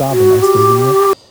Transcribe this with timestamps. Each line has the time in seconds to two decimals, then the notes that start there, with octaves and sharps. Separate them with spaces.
0.11 F#4
0.42 G4